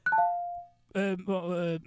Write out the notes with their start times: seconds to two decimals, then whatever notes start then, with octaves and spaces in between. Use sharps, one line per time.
0.06 F#6
0.12 A5
0.18 F5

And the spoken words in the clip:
Euh, bon, euh,